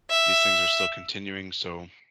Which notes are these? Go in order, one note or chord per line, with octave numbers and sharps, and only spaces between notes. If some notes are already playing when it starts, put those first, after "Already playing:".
E5